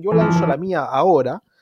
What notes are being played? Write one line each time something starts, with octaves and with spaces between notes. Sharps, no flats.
E3
F3
E3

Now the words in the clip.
Yo lanzo la mía ahora,